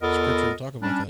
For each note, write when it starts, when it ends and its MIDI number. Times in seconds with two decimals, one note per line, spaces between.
0.02 0.52 40
0.02 0.52 59
0.02 0.52 65
0.02 0.52 69
0.02 0.52 70
0.02 0.52 75
0.82 1.01 55
0.82 1.01 61
0.82 1.01 62